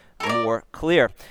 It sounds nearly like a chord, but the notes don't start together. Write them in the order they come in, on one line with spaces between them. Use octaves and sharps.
A4 A#4 C#5 D5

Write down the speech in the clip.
more clear.